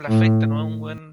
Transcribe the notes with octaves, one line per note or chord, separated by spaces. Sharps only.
A2